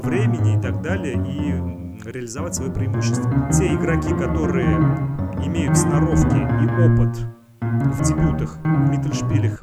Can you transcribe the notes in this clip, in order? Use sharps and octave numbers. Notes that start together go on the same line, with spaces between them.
B2
A#2
G#2
F#2
F#2
F#2
F2
F#2
F2
G#2
A#2
B1 B2
C#2 C#3
D#2 D#3
F2 F3
D#2 D#3
F2 F3
D#2 D#3
F2 F3
D#2 D#3
D#3
C#2 C#3
F#2
F2
F#2
D#3
F2 F3
D#2 D#3
D#2 D#3
B2
C#2 C#3
A#2
A#2
A#2
C#2 C#3
D#2 D#3
D#2 D#3
D#3
C#2 C#3
B1 B2
G#2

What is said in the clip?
времени и так далее, и реализовать свои преимущества. Те игроки, которые имеют сноровки и опыт в дебютах, в миттельшпилях,